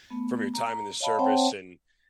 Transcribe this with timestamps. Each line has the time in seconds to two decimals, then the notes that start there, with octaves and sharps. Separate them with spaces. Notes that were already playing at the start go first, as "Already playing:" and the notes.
0.10 A3 B3
0.54 A#5
1.00 C#5 D#5 F5 A5 B5
1.19 C4 C5 C#5 F#5 G5 A5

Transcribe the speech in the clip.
from your time in the service. And,